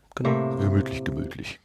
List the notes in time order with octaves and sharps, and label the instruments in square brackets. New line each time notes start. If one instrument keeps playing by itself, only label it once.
[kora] A2 C3 A#3 E5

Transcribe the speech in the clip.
genau. Gemütlich, gemütlich.